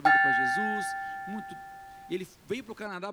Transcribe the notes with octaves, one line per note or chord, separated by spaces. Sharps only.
G5 F6 A6